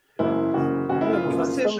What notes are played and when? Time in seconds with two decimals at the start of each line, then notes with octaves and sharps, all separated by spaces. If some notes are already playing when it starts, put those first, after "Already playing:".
0.19 F#1 F#2 C#3 E3 E4
0.54 F#1 F#2 C#3 E3 F#4
0.89 F#1 F#2 C#3 F#4
1.01 E4
1.13 F4
1.25 F#1 F#2 C#3